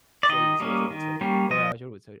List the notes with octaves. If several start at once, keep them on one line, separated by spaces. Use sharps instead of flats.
D5
D#3 D#5
G3 A#3 C#4
D#3
G3 A#3 C#4
F3 D#5